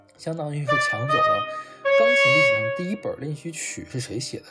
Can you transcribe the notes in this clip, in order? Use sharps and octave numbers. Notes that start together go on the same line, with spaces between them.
D5
D#5
C#5